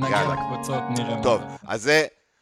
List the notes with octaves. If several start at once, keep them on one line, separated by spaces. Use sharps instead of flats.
C#3 C6
A#5
C#3 C6
G#5
A#3
A#3 F#5
C#3
C#5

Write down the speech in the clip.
נגיע. לקבוצות, נראה מה טוב. טוב, אז זה